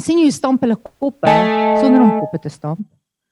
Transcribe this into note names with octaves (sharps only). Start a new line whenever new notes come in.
A3 D#5 G#5 A5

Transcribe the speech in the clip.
sien jy hoe stamp hulle koppe sonder om koppe te stamp.